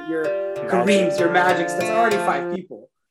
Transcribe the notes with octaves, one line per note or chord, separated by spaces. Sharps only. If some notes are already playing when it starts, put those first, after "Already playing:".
Already playing: F4
G3
D3
G3
D3
F3
A3
F3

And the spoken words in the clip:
your Magic. Kareem's, your Magics. That's already five people,